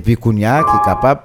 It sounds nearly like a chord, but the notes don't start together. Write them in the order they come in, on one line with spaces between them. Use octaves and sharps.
D6 C6 G#5